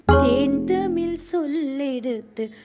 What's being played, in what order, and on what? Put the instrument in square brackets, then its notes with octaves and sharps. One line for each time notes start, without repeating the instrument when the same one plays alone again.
[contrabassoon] F1 [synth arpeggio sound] E2 C6 [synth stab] G#4 [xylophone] C#5 C#6 F6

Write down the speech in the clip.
தேன் தமிழ் சொல்லெடுத்து